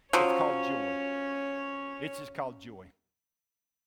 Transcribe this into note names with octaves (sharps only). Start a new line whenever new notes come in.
F3 F#3 C#4 C#5